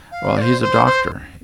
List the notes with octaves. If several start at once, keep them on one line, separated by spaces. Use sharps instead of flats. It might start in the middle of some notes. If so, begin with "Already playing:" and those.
F5
D5
C5
C5
C5